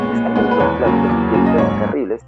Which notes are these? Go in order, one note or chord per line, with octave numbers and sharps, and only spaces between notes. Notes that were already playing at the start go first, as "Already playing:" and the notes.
Already playing: A#2 G#3 B3 C#5
A#2
G#3 B3
B4
E2 C#5
C#3 F#3 A#3
E2
C#3 F#3 A#3
D#5
G#2 C#5